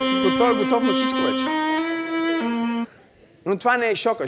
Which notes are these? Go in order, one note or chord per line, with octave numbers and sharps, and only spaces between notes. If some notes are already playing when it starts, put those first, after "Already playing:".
Already playing: C4
C4
C4
D#4
E4
E4
A#3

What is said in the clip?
той е готов на всичко вече. Но това не е шока.